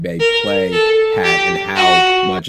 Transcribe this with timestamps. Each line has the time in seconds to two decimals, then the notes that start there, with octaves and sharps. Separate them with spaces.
0.20 A#4
0.72 A4
1.24 G4
1.76 F#4